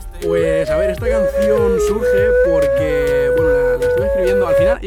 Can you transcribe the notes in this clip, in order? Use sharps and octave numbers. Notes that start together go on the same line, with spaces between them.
G#4
C#5
D#5
B4
C#5
C#5
A#4
G#4
B4
C#5
B4
B4
C#5
B4
C#5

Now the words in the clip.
Pues a ver, esta canción surge porque, bueno, la, estuve escribiendo al final.